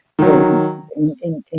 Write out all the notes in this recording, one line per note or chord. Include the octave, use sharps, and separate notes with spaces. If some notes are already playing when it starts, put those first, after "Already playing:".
D#3 F#3